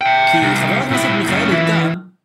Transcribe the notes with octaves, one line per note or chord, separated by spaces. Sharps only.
E5 G5
C2
A#2 E4
F#2 C#3
E3 E4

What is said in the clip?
כי חבר הכנסת מיכאל איתן